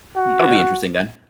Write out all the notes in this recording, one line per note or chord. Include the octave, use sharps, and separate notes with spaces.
F#4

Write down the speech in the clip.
that'll yeah. be interesting then.